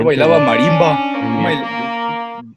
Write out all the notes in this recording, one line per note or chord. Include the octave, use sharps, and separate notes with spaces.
D4
C#4
A#3
A#3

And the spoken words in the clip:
yo bailaba marimba. Yo bail- yo-